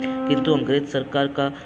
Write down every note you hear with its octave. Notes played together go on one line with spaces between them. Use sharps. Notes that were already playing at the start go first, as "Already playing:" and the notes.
Already playing: C4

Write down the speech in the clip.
किंतु अंग्रेज़ सरकार का